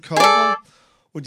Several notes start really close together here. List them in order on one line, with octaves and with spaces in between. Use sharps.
G#4 D5 A4